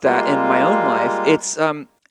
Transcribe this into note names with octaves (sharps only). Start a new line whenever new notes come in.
G3 G#3 A#3 F4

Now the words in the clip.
that in my own life, it's um,